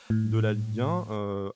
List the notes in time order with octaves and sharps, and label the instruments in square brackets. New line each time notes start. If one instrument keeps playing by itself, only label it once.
[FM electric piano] A2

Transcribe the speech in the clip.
de la Ligue 1.